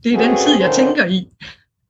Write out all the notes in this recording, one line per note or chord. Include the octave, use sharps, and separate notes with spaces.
A3 C4 C#4 F#4 G#4 B4
A#2 D3 D#3 C#4 C5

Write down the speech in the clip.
Det er den tid, jeg tænker i.